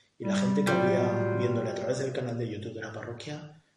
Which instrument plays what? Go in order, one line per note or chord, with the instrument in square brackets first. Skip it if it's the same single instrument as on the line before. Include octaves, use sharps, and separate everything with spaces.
[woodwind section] G3
[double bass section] A2 F#3 [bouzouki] G3 [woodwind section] F4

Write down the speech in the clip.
y la gente que había viéndole a través del canal de YouTube de la parroquia,